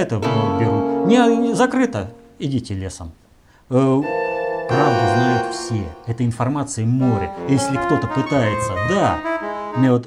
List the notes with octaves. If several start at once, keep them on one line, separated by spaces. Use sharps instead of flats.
C#3 A#3 C#4 E4 A4
E3 A#4 C5 F5 A5
A#3 F4 F#4 G5
G3
F2
C#4
F4
D#4
C#6
C5
D#5
D#4
E4
G#3
D#4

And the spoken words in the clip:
это э, беру. Не закрыто, идите лесом. Э, правду знают все. Это информация море. Если кто-то пытается, да, вот,